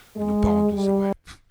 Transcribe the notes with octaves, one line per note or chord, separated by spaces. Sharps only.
G#3
G3